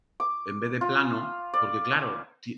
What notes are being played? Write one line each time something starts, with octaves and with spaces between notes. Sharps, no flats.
D6
F4
D5
G#5